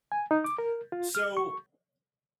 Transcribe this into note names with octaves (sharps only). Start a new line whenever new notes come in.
G#5
D#4
D6
A#4
F4
F6
C#6